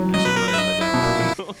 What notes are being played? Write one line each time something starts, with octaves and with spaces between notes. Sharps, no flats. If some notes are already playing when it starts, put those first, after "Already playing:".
Already playing: E3 F#3
F#3 D#5
B4
A#4
B4
E5
D#5
E4
B2
A#2